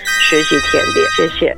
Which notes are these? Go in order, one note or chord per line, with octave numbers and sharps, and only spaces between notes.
D#6 G6 A#6 B6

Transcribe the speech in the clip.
学习甜点。谢谢。